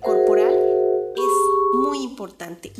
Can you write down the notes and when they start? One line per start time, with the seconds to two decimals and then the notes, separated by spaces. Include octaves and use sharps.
0.02 F#4 G#4 A#4 C5 E5 F#5
1.15 G4 G#4 B5 C#6